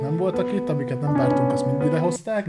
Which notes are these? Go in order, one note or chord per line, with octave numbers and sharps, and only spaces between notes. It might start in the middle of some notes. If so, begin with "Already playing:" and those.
Already playing: A3
B3
D4
C#4
B3
C#4
B3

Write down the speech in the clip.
nem voltak itt, amiket nem vártunk, azt mind idehozták,